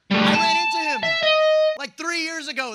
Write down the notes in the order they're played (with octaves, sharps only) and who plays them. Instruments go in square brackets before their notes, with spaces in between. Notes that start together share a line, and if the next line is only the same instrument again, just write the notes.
[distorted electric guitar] G3 A3
A5
E5
D#5